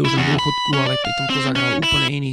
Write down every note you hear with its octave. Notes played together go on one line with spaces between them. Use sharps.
E4
E2
B5
C#4
D5
F5
C4
C#4
E4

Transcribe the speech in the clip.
už na dôchodku, ale pritom Kozak hral úplne iný